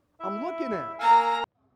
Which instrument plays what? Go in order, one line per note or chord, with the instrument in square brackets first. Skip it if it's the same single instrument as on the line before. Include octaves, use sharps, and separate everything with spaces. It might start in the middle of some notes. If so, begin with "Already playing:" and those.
[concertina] E4 E5
[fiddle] A#3 A#5 [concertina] F5 G#5 E6